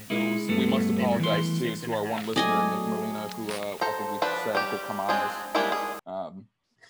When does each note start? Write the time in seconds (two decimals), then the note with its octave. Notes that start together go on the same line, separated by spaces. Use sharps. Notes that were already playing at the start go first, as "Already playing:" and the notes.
0.10 G#3 D#4 E4
0.48 G2 A3 B3
1.20 E3 C6
2.36 F#3 A3 G#4 D5 D#5 G#5
3.81 A4 C5 A#5
4.22 F3 D4 B4
4.55 G3 G4
5.09 G#3 C4 D4 G#4
5.55 G3 G#3 A#3 D4 E4
5.72 G#4